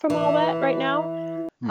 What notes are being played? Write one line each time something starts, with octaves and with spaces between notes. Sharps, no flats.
E3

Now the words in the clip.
from all that right now. Hmm.